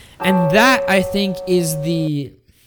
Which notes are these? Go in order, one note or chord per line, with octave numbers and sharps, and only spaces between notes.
F#3 G4 A5